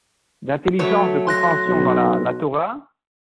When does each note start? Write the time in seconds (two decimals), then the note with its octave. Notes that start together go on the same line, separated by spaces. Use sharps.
0.79 F#3 A3 C#5
1.27 C6 F#6 A#6
1.67 B1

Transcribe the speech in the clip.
d'intelligence, de compréhension dans la, la Torah.